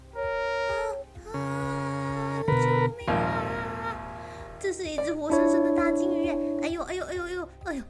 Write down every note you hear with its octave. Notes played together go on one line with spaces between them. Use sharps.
A#4 C#5
C#3
B2 D3 A#4 B4
G#1 D#2 A#2 F3
D5
D4 E4 C#5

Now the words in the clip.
啊啊！救命啊！这是一只活生生的大金鱼耶！哎呦哎呦哎呦哎呦哎呦！